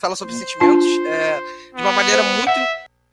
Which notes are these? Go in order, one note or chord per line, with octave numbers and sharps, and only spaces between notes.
C5
D4 F4 A5
B3
C5
E5 F#5